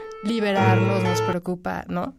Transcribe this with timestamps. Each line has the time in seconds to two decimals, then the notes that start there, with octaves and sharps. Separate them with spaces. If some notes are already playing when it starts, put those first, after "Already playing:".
Already playing: A4
0.55 A2 A#4
1.05 A4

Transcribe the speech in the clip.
liberarnos, nos preocupa, ¿no?